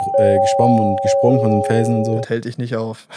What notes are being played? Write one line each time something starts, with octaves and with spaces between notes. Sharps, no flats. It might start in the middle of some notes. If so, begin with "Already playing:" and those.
Already playing: G5
C#5
G5
G5
C#5
C#5
G#4
G5
G#4
C#5